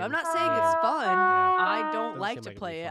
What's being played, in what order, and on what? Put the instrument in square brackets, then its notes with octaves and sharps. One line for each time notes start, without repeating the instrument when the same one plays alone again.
[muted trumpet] E4
F#4
D#4